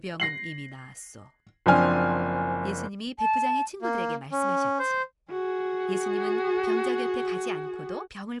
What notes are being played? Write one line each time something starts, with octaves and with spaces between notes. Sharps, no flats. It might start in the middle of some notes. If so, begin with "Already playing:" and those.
A#6 C7 F#7
F#1 F3 C4 D4 G#5 F6
A5
A#3
C#4
C5
F#4 G#4